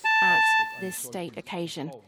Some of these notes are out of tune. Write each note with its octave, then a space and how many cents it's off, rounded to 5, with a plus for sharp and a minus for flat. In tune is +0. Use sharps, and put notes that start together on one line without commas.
A5 +5